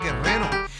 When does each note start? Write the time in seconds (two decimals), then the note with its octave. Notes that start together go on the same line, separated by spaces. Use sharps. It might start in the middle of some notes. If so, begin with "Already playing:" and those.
Already playing: F#3 A4
0.09 A2
0.24 G3 G#4 A#4
0.43 G3
0.52 G4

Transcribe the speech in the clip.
Guerrero.